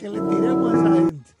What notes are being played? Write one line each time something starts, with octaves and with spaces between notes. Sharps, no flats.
C2 F#2 D3 E4
E3